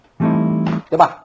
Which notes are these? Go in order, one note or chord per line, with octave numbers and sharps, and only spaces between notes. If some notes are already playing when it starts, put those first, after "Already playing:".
E3 G3 A3 C4 D#4 E4